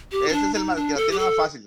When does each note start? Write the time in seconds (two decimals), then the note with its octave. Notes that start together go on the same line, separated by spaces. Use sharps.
0.12 G4
0.29 D#4
0.32 D4
0.54 D#4
0.76 D4
0.97 A4
1.11 G4
1.19 A4